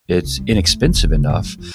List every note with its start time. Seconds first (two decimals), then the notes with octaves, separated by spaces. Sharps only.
0.09 D3
0.23 C2
0.38 G3
0.52 E2
0.68 A3
0.82 F1
0.95 E1
1.15 C#3
1.30 G#2
1.42 F#3
1.58 F2